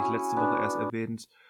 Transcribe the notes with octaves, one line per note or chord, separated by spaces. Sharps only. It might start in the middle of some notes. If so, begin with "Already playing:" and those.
Already playing: C#4 E4 F#4 G#4
B3 D4